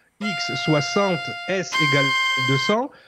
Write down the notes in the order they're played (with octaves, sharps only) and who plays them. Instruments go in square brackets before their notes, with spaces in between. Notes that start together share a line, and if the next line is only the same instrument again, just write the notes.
[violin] F5
C6 G6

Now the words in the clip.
X60, S égale 200,